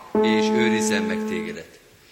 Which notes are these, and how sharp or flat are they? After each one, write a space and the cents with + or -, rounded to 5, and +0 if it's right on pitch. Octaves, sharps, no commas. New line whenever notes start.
A3 -30